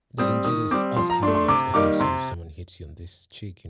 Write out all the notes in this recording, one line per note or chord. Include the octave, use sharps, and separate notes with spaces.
G3 C4 D#6
D#3 D#6
G3 C4 D6
F3 C6
A#5
A3 D4 C6
C6
C3 D6
D#3 G3 A#3 D#4 D6
C3 C6